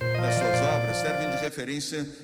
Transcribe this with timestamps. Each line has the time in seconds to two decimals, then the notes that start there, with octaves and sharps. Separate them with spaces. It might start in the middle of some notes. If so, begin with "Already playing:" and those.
0.01 A#2 C5
0.15 F3 D#5
0.28 D5
0.37 F3 C5
0.53 A#2 D5
0.71 A#2
0.89 F3
1.07 F3
1.25 F3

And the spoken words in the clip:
das suas obras servem de referência